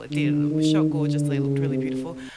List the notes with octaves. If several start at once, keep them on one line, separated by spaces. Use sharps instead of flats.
D3
D#3
D3
C#3
C3